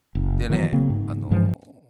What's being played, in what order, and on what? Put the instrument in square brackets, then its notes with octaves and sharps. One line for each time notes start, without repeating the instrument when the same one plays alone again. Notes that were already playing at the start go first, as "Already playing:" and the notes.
[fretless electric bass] F#1
D#3 E3 F#3 B3
C#3 A#3 C4
G#2
G2 E3 F3 G#3